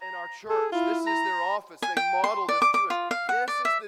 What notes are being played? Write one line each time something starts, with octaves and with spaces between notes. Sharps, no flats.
A#5
G#4 A4
E4 F4
A#5
G#5
G5
C6
D5
D6
D6
F4
F5
F#5
D5
E5